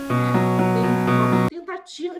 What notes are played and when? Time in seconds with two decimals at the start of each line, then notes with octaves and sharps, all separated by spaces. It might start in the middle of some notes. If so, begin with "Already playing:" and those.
Already playing: C#4
0.10 B2
0.34 F#3
0.59 F#3
0.83 B2
1.07 B2
1.32 F#3